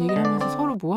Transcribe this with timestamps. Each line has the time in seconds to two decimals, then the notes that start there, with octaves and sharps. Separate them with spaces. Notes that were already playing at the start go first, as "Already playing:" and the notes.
Already playing: B3
0.09 D#5
0.16 D3
0.25 D5
0.41 C4 D5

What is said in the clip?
얘기를 하면서 서로 뭐